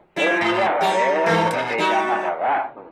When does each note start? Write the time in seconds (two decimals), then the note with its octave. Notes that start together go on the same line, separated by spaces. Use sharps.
0.16 G3 E4
0.41 G#2
0.81 F#3 G3 G4
1.26 G2 E3 A3
1.53 A#2
1.78 G3 D#4 F#4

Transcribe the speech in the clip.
ဆိုနိုင်ကြပါတယ်ဆိုတော့သေချာမှတ်တာပါ